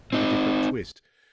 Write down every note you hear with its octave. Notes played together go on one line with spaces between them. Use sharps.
C4 D#4